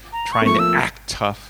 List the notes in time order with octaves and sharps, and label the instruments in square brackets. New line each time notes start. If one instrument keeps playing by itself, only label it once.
[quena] A#5
C#6
[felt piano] A#3
[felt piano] F3 A3 [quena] C#6
[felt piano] F3 [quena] E6